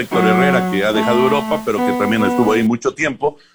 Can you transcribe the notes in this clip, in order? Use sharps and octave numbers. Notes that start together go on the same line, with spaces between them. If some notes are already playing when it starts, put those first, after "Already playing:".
F#3
A3
B3
B3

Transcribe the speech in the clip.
Héctor Herrera, que ha dejado Europa, pero que también estuvo ahí mucho tiempo,